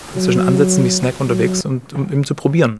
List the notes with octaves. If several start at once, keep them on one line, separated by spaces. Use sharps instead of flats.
F#3
F#3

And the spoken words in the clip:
zwischen Ansätzen wie Snack unterwegs, und, um eben zu probieren.